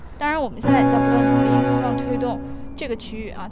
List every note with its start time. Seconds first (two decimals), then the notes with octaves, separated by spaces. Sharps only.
0.62 B2 C#4